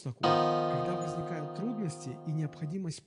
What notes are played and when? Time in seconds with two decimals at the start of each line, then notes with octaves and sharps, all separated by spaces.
0.24 D#3 F3 B3 D#4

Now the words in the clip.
такой, когда возникают трудности и необходимость